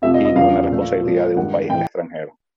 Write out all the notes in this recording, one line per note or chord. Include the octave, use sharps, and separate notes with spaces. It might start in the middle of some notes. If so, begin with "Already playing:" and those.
F2 C3 F3 A3 E5
D#5
D#5
E2 C#3 F3 F5
A#2 F3 A3
A#2 F3 G#3
G2 D#3 G#3 F#5
A2 E3 G5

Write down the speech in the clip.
y no una responsabilidad de un país en el extranjero.